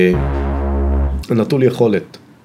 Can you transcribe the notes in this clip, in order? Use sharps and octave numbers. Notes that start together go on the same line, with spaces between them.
C#2